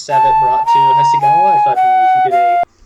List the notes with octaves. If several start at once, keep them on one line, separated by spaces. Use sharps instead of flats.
A5
A#5
G#5
F#5
F5